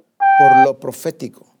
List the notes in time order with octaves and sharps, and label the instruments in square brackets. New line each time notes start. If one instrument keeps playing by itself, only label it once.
[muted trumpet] G5